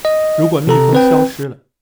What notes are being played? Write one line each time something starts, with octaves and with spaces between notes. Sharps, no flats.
D#5
C3 A4 A#5
C4 B4 G5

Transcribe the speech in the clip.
如果蜜蜂消失了，